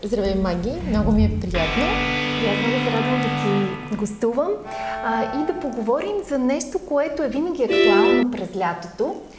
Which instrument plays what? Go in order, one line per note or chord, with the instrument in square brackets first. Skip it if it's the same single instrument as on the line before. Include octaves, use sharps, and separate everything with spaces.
[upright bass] A3
G3
A1
F#3
D3
F1
D4
[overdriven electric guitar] D3 B3
[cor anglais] A3 [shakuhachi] G5
[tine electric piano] F4 G4 [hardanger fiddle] D5 E5